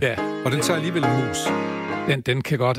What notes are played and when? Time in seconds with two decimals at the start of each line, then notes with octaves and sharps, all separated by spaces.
0.17 D#3 G#3 D#4 G#4
0.60 A#2 G#3 C#4
1.03 D#3 C#4 G#4 F5
1.45 G#2 F3 G#3 C#4 A#4
1.88 G#2 D#3 G#3 F4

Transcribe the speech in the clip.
ja. Og den tager alligevel en mus? Den, den kan godt...